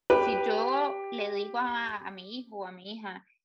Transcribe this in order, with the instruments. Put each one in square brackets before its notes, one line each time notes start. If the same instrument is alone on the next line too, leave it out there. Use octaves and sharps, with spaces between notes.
[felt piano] G4 [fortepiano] B4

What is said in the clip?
si yo le digo a, mi hijo o a mi hija